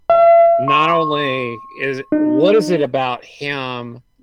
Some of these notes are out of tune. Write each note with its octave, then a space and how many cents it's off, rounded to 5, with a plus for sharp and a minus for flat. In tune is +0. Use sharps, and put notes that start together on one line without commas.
E5 +45
C#6 -45
D#4 -40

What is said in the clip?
not only is what is it about him